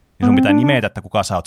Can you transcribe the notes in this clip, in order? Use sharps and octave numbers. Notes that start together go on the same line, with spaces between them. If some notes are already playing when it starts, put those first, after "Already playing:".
B3
C4
D4
D4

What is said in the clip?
Niin sun pitää nimetä, että kuka sä oot.